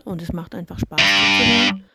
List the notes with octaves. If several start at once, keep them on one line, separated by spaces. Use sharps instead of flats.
E2 G2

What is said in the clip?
und es macht einfach Spaß zuzuhören